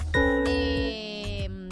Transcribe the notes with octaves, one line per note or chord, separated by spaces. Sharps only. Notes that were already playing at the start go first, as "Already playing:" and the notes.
B1 C#4 A4 B4 A#6